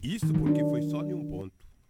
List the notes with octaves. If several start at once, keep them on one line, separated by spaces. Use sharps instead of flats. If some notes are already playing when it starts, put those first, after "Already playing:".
D#3
F#3
D4